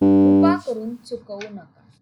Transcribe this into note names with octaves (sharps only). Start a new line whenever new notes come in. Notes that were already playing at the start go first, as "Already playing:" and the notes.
G2